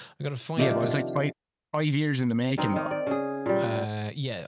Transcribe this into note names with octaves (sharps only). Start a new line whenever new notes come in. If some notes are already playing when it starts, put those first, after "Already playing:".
C3 D#3 F3 D4
D#3 C4 D#4
D#3
D5
C#3 G#4
A#2 G3